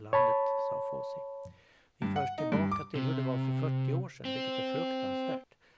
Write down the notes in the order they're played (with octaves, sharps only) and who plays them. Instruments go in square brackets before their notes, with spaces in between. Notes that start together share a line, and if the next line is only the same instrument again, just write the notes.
[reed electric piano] C#5 A5 B5
[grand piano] G2
F#5
D#4
G2
D6
[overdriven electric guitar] C3
C4